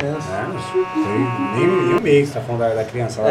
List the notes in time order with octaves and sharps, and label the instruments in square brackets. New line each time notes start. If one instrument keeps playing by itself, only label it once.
[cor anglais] F#3
F3
F#3
[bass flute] F#4
D#4
C#4
C#4
[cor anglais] F3 [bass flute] F4
[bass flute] F#4
F4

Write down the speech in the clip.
Menos. Menos. Foi nem, nem um mês, tá falando da, da criança lá.